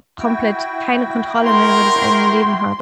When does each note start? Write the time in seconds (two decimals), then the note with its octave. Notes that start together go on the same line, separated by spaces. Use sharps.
0.19 E4 F#4 G5
1.44 A#4 C6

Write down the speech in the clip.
komplett keine Kontrolle mehr über das eigene Leben hat.